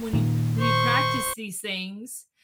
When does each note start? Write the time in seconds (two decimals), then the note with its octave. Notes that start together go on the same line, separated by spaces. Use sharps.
0.13 A#2 D#3
0.58 C5 C#6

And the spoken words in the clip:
When you when you practice these things